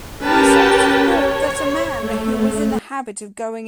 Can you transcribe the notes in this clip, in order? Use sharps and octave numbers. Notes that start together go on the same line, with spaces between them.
C#4 G4 A#4 B4 G5 A5
C#5
A3